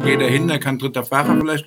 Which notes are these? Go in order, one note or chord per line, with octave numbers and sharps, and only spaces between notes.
C3 F3 A3
B2 G#3 B3 D#4